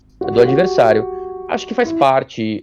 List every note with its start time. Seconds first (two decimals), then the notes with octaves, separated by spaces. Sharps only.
0.21 F#4
0.33 G4
0.45 F#4
1.85 E4